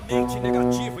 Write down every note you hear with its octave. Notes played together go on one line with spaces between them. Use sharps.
B2
B2